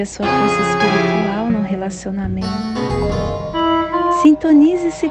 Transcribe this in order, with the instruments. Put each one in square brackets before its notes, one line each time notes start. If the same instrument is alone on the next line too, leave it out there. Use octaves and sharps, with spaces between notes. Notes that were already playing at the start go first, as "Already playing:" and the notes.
[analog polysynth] F2 C#3 [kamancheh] G#4
[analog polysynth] C#3 [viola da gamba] F3 E4 G4 [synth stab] G#5
[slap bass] F#3
[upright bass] G2
[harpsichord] A3 F#4
C#2 B2 B3
[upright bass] D#1 F3 [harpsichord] G#4
[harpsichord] C2 F4 [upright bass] F#2 D#3
[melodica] E4
F4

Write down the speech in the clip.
a sua força espiritual no relacionamento Sintonize-se